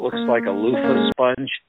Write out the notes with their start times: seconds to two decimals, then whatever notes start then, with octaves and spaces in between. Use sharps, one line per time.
0.13 A#3
0.74 C#4
0.84 A#3
0.95 G#3